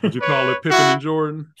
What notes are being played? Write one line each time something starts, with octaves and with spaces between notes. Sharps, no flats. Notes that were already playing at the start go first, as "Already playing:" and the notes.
B4 C#5
E4 F#4